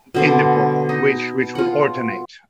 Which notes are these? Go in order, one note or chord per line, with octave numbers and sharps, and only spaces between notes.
B2 D3 C5
D#4
F4 F#5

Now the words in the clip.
in the burrow which which would alternate.